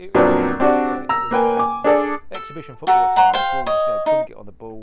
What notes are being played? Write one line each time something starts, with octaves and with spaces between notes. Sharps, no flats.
F2 A#2 F#3 B3 C4 D4
C4 D4 F#4 G4
A#5 E6
A#3 B4 G5 G#5
G#5 D6
D4 G#4 A4 D5
A4
F#4 A4 A#5
F#5 A#5 C6
C5 F5 G5
C#5 D#5
D#4